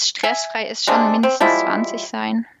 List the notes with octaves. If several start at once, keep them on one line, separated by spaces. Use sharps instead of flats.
E5 G#5
C3 G#3 C4 D4
C4
F3 G3 G#3 E4